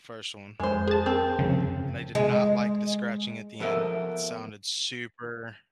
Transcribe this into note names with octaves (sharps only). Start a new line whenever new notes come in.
F2 G#3 C5
G#4 A5
C4 A#4
F#2 C#3 F3
G#3
F3 B3 A4 A#4 E5